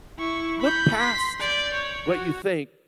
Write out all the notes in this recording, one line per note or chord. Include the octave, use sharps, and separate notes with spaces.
E4 C#6
B5 G6
C6 B6
D5 G6
C#5
F#4